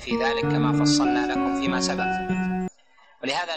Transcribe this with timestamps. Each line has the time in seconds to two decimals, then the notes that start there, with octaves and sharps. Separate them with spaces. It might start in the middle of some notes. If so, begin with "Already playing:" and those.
0.11 A#3
0.43 D3
0.74 D4
1.05 F#4
1.36 C#4
1.67 F#3
1.98 F#4
2.29 F#3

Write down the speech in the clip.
في ذلك كما فصلنا لكم فيما سبق. ولهذا